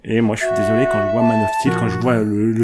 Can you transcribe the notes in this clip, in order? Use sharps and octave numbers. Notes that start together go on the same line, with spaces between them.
F#4 E5
A5
A#2 F3 F#4 A#4